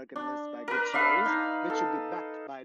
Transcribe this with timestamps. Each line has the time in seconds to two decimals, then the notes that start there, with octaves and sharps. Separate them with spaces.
0.16 D4
0.68 A#4 B4
0.93 D4 E5 F5 B5
1.26 D#4
1.70 A4